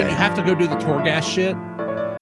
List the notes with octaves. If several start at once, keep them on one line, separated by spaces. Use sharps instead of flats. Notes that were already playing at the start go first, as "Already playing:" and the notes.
Already playing: G2
F3
F3
A2 F5
F5
F3 E5
E5
A2
F3
A2 D5
C#5
D5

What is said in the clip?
When you have to go do the Torghast shit,